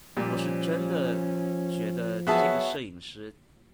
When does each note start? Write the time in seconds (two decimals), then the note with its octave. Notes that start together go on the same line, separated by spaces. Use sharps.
0.17 A#2 F3 G3 C#4
2.27 F#3 B3 F#4 G#4 E5 A5